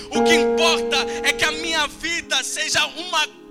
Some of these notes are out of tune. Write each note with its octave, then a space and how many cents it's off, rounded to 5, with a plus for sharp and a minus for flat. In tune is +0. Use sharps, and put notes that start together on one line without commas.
A#3 +0 G#5 -30